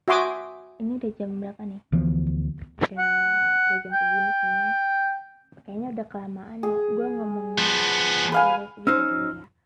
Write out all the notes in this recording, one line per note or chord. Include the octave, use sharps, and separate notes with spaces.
F#4 E5 G#5 C6 D6 D#6
D2 E3 F3 B3
F#5
G5
G#4
F3 B3
B4 F5 G#5
C#4 D#4 C5 E6 F6